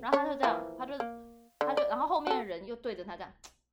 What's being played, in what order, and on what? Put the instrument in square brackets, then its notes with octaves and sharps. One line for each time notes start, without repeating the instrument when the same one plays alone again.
[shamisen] C#4 C#5
E3 F3 A#3
A#3
D3
D5
F#4 A4